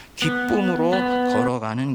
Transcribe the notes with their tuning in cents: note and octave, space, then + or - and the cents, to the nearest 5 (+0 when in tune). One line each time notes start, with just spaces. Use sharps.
B3 +0
B3 +10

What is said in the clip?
기쁨으로 걸어가는